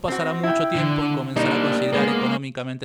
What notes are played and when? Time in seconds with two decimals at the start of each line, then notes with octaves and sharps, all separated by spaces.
0.08 C4 F#4
0.43 E4 G5
0.76 D3
1.36 G3 A#3 D4 D#4
1.93 G#3 A#3 B3